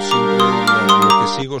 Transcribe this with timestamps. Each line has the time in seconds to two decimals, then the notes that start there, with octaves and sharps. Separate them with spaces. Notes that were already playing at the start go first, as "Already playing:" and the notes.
Already playing: G3 D4 G4 A#4 F5
0.11 A#5 D6
0.40 C6 D#6
0.67 D6 F6
0.89 C6 D#6
1.02 D#6
1.10 A#5 D6